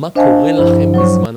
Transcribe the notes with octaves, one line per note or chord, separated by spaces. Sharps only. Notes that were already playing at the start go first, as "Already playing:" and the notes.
D4 C5 D#5 F5 G#5 A5
G2 F3 E4 C5
F#3 C5 C#5 C#6